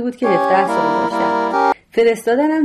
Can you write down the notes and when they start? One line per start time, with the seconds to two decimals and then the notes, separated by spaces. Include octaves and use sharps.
0.23 C#4 G4 C#5
0.67 G3 A#3 E4 A#4
1.09 G3 A#3 E4 A#4
1.51 C#4 G4 A#4